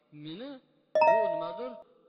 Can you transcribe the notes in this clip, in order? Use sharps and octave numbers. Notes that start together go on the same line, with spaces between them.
D#5
A#5
E5